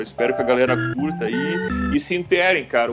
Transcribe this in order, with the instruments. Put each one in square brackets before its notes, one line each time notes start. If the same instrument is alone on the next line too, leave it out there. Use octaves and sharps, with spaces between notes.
[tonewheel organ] D5 E5 G5
B2 E4 F6 G#6
F3 G5
F#3 A4 A5 F#6 A#6
D2 G3 B3 E6 A6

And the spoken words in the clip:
Eu espero que a galera curta aí e se interem, cara.